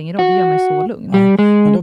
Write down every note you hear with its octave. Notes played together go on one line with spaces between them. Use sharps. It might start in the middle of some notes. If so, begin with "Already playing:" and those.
F#4
G3
G#3